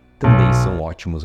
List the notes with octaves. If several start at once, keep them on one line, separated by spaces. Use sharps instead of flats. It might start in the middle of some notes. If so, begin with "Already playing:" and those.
B1